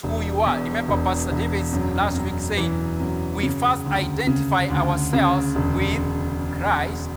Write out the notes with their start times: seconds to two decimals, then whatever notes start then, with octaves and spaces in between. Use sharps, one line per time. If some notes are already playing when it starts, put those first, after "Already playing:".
0.03 E1
0.46 E2
0.88 E1
1.31 E1
1.73 F#2
2.15 F#2
2.57 E3
3.00 F#2
3.43 C#3
3.85 D2
4.27 C#3
4.70 D2
5.13 C#3
5.55 E1